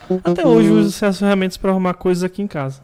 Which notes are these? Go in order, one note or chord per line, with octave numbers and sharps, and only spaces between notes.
F#3
F3
E3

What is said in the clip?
Até hoje eu uso essas ferramentas para arrumar coisas aqui em casa.